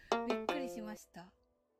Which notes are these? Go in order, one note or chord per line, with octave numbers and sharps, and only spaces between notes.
A#3
A3
F3